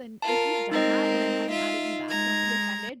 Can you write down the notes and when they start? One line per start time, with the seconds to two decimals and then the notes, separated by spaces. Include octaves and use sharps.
0.22 F4 A#4 A5
0.71 G#3 C4 D#4 A#4 D#5
1.50 F4 E5
2.09 G#3 A#5 G#6